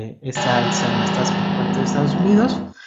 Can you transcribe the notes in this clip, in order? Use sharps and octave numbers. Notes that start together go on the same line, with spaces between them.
E2 E3 G3 F#4 D5 G#5